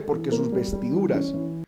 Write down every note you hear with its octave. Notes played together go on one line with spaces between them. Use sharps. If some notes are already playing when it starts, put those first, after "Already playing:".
E3
A#3
G3
G3
E3
C#4
E3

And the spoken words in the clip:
Porque sus vestiduras,